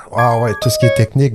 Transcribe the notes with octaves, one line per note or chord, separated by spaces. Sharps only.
A5 D6 G#6
D#5
C#5